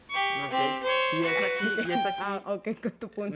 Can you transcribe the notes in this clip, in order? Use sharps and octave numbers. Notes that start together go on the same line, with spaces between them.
G4 C#6
C4 G4
C5 C#5
F#4 B4
F#6
G5